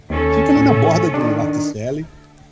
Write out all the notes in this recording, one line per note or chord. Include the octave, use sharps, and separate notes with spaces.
D#2 C#4 A4
A2
D#3 D4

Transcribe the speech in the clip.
Fica ali na borda do Art Selling.